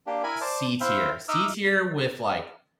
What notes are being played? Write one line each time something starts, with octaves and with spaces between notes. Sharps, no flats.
A#3 D4 G4
E4 A#4 G#5 B5
C5 D5 A5
C4 E4 C5 E5 F5 G5
D#4 D#5 E5 D6 E6 F6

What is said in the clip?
C tier, C tier with like